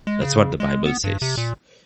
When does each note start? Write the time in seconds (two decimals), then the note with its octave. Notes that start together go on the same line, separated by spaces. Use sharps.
0.07 G#3
0.21 C#3
0.60 G#3
0.86 B3
1.04 G2
1.22 C3
1.37 A#2